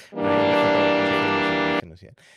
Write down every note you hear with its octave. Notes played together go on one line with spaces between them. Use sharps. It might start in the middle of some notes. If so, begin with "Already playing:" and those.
E3 G3 A#3 D4